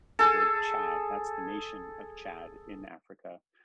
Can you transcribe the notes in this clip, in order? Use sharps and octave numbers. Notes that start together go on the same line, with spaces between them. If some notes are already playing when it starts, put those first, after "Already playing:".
G#4 A4